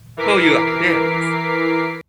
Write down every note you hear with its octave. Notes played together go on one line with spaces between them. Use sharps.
E3 A#4 D6 B6 C7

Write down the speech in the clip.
というわけであります。